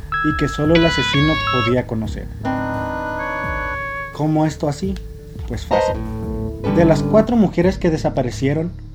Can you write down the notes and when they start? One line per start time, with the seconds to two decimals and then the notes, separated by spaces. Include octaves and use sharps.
0.12 E6 G#6
0.76 B4
1.14 C#5
1.47 E6
2.45 C4 D4 D#4 B4 F#6
3.20 C#5
5.71 B4 C5 D#5 A5 A#5
5.95 A2
6.64 D3 G3 C#4 A4 B4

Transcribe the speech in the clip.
y que solo el asesino podía conocer. ¿Cómo esto así? Pues fácil. De las cuatro mujeres que desaparecieron,